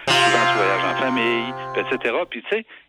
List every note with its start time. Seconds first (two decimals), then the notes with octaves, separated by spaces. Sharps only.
0.07 C3 F4